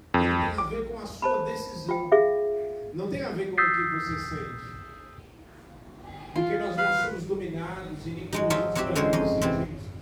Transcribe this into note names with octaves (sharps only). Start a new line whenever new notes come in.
F2
D6
C5 A5 B5
F4 G5
G#4 E5 F5
D#6 E6 G6 A6 B6 C7
F4
B4 F5
F#3 G#3 D#4
F3 F#3 D#4 F4 E5
F#3 C4 F#4 G4 E5
D3 G#3 C4 C#4 C5 C#5
F2 D#5
C3 E3 C4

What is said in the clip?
ele tem a ver com a sua decisão. Não tem a ver com o que você sente. Porque nós não somos dominados e nem conduzidos por aquilo que sentimos.